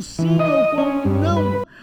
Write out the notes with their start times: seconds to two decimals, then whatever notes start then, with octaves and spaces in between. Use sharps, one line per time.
0.19 E3
0.39 D#5
0.78 C#4
1.05 G2
1.37 B4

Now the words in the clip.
sim ou com um não,